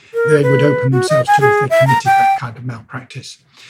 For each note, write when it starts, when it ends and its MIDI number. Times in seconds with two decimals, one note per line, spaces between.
0.14 0.36 70
0.43 0.87 71
0.92 1.07 66
1.09 1.21 75
1.27 1.39 80
1.41 1.65 68
1.70 1.86 76
1.87 1.99 82
2.06 2.32 79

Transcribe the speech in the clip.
They would open themselves to if they committed that kind of malpractice.